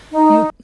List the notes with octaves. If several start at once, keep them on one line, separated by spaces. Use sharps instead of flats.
D#4